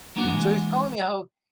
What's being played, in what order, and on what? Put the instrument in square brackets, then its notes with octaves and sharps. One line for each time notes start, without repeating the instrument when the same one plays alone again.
[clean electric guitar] F#3 A#3 B3 D4 F4 F#4
E3 G#3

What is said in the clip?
Mm-hmm. So he's telling me how